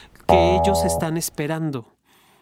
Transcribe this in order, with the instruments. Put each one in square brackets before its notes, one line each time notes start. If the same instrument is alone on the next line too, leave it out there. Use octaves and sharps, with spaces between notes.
[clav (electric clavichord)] E2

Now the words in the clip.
que ellos están esperando.